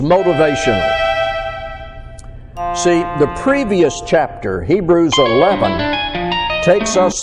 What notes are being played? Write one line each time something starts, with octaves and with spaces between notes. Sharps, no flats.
E5 G5
F3 F5
C6
C#5
G2
E4
D4
G#5
F3
A#5
D#5
A3
G2